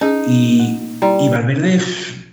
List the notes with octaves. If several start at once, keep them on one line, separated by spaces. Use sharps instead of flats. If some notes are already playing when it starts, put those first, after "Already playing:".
C#4 D#4 G#4
A#3
G3 E4 A#5